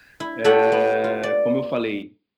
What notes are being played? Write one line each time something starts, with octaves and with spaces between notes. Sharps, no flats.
E4
A3 G4 A4 E5 F#5
B3
F4
D5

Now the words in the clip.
É, como eu falei,